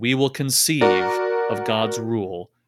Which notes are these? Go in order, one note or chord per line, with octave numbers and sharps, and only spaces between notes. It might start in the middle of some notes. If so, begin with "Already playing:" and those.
F#4 A#4 D5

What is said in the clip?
we will conceive of God's rule